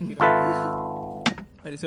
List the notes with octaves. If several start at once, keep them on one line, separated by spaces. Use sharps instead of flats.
G#1 F4 A4 B4 E5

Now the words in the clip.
Hero, ¿no? Apareció